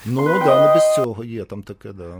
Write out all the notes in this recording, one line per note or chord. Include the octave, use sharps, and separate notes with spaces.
C6
B4
C6
G5
D#5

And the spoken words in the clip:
Ну да, не без цього є там таке, да.